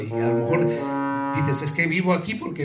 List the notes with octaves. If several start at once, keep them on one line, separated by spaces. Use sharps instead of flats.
A#2
A#2
C#3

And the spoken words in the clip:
y a lo mejor dices, es que vivo aquí porque